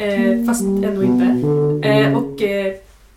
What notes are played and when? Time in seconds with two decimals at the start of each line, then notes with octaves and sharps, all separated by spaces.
0.17 A#3
0.59 G3
1.01 B2
1.43 D3
1.85 C#3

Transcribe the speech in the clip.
eh, fast ändå inte. Eh, och eh,